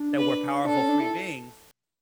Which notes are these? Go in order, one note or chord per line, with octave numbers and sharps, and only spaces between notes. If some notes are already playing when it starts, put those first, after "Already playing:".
Already playing: D4
B4
D4 A4
C#4
D4
E4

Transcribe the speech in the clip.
that we're powerful free beings,